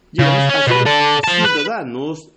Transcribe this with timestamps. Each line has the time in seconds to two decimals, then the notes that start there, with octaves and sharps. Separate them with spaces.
0.19 C#3
0.49 C#4
0.67 B2 B4
0.86 A4 D5
1.24 F3 A5
1.45 B4